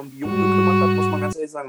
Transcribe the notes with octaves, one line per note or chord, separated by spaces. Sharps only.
G#2 G3 F#4